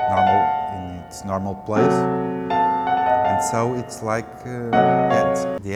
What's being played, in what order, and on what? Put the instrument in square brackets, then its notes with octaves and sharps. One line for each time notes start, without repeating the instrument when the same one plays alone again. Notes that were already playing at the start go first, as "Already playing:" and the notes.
Already playing: [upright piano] D#5 F#5 A5
F#5
F5 A5
C3 F#3 A3
F5 A5
F#5
A5
D#5 F#5
F5 A5
C3 F#3 A3 D#5 F#5
D#5
C#5 F5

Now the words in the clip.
normal in its normal place. And so it's like uh, yeah it's the